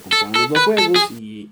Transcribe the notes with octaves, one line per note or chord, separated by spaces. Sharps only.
A4
A4
B4
A4
G#4